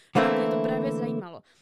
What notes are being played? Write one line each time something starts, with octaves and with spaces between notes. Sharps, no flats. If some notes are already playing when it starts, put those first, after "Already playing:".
D3 E3 A3 A#3 C4 E4